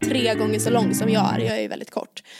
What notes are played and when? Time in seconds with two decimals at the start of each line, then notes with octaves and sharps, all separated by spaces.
0.02 A2 A3 D#4 G4
0.18 F#4 A4
0.35 A2 A3 D4 F#4
0.66 C3 G3 D4 F#4
0.81 C4 D#4
0.97 C3 G3
1.30 A#2 F#3 A3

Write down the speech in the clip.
tre gånger så lång som jag är, jag är ju väldigt kort.